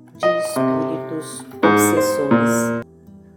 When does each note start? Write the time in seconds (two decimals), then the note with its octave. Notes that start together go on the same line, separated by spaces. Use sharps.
0.23 D#5
0.56 C3
1.63 G#2
1.97 C5
2.31 A#2